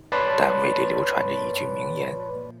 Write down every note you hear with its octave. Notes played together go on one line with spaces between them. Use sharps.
B4 C#5 D5 A5 B5 C6